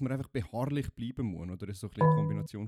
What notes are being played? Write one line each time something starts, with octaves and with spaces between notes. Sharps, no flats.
D#3